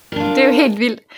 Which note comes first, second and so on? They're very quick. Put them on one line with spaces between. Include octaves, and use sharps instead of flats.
A#4 D4 F4